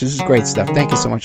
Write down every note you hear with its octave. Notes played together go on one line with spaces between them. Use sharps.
F#3
C#3
C#3
D#3
G#3
F#3 B3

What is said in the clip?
This is great stuff. Thank you so much.